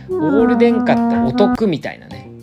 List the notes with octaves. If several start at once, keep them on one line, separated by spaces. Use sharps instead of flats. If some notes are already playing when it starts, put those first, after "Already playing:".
F#4
D#4
C#4
B3
A#3
B3
A#3
B3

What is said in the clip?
オール電化ってお得みたいなね。